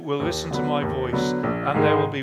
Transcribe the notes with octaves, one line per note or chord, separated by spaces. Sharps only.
D#2
D3 F#3 B3
D#2
D3 F#3 B3
A#1
G#2 D#3 G#3